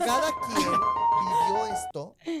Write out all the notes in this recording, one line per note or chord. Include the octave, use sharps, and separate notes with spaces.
C6
C6
C6
C6
D6
C6
A#5
C6
A#5
A5
F#5
F#5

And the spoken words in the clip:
Cada quien vivió esto